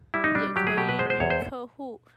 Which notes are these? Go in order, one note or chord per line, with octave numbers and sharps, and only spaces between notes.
G3 E4
D#4
G3 D4
F#3 G4
G#4
B2 G4
B4
G#3 C5
C5
E2 C#5
C5